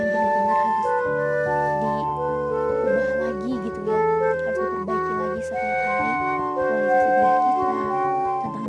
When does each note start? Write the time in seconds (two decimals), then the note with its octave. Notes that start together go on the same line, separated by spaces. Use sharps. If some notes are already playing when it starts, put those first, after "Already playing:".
Already playing: D5
0.14 A5
0.47 C6
0.82 B4
1.15 D5
1.49 A5
1.83 C6
2.16 B4
2.50 A4
2.83 C5
3.18 F#4
3.50 F#4
3.85 A4
4.19 C5
4.52 F#4
4.86 F#4
5.19 C5
5.54 F#5
5.87 C6
6.21 F#4
6.54 C5
6.89 F#5
7.22 C6
7.55 F#4
7.89 G5
8.24 C6